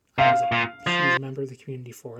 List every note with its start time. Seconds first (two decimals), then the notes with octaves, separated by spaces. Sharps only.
0.18 C3 F5
0.52 A#2
0.87 F3